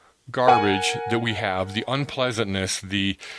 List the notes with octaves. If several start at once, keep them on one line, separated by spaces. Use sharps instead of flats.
A#4 F#5 G#5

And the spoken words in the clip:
garbage that we have, the unpleasantness, the